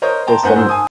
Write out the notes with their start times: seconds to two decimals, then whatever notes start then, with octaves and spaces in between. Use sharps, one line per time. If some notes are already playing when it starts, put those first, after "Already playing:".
0.02 A#4 C5 C#5 D#5
0.27 G5 A5 A#5 C6
0.43 F#1 G#2 C5 F#5 G#5 G6
0.55 G#2 C5 C6 E6
0.69 G#5 A5 D#6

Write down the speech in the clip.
det,